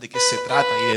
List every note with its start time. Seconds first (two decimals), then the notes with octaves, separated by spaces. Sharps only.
0.14 B4
0.49 B4